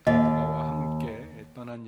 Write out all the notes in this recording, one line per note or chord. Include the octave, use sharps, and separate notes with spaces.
D#2 D#5